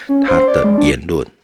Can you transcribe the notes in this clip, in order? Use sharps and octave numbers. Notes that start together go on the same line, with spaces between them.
C#4
C5
D5
G#3
D4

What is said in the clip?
他的言论。